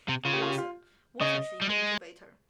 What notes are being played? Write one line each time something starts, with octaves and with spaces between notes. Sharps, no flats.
C3
C#3 F4
G4
F4
G4
F4
C#3 D#5
G3
G#3